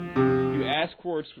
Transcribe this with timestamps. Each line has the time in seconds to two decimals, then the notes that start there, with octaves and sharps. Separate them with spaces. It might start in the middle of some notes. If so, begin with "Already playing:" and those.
Already playing: F3
0.16 C3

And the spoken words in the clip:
Yeah. You ask for